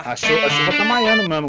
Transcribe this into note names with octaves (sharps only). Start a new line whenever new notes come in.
A3
D3
D4
B5
D5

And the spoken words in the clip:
A, tá chu- indo pra a lá. chuva tá maiando mesmo.